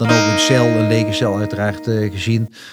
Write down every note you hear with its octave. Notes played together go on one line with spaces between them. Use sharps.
A#3 D#4